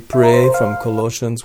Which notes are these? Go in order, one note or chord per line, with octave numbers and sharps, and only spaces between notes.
E5
A#4
C5
C5
F5